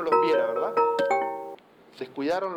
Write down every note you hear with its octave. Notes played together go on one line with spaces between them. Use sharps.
F#4 A#4 A#5
C#5
A#4
E4 A#4 A#5
C#5
G4 G5
E4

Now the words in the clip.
los viera, ¿verdad? Descuidaron